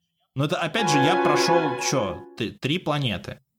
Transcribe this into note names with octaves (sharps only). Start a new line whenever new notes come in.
C#4 F4 F#4 B4 G#5 A5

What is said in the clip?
Но это, опять же, я прошел, что, три планеты.